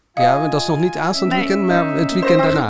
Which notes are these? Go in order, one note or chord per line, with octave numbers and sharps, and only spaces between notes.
F4 D#5 F5 G#5
C#4 E5
D#4
C5 A#6